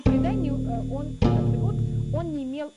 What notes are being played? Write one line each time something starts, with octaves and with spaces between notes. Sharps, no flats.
D#1 C4
D1 A#2